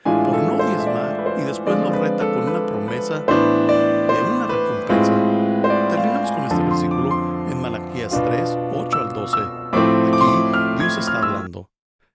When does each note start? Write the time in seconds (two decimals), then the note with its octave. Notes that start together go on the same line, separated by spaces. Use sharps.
0.05 A2 E3 G#3 D4 F4 G#5
0.33 A4
0.59 C5
0.80 E5
0.86 D5
1.19 B4
1.26 C5
1.67 D3 F3 G#3 C4 F4 D5
1.93 B4
2.21 A4
2.47 B4
2.88 B4
3.28 A2 E3 B3 D4 C5
3.69 D5
4.09 C5
4.49 B4
4.89 A2 G#3 C4 F4
5.64 C5
5.70 D5
5.97 F5
6.24 G#5
6.50 F2 D3 F3 A5
6.71 C6
6.91 D6
7.11 C6
8.11 B2 B3 D4 F4
8.93 E6
9.33 E6
9.73 A2 F3 A3 C4 D6
10.13 D6
10.21 C6
10.28 D6
10.54 F6
10.80 G#6
11.07 F6
11.22 E6